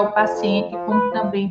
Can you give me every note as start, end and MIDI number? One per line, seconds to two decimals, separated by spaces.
0.17 0.31 41
0.35 0.63 41
0.72 0.86 53
0.90 1.06 71
1.12 1.28 53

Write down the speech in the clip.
o paciente, como também